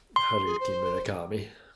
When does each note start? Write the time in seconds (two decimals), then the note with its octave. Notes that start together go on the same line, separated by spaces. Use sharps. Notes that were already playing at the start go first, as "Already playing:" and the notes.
0.16 C6
0.46 G#4
0.60 C5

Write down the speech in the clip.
Haruki Murakami.